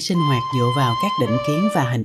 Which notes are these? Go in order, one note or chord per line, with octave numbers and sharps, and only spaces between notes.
C6
C6
D5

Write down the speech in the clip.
sinh hoạt dựa vào các định kiến và hình